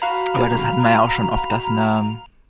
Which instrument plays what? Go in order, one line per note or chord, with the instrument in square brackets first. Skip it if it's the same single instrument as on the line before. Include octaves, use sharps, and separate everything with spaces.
[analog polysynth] F#4 F5 B5 [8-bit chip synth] A#5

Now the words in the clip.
Aber das hatten wir ja auch schon oft, dass eine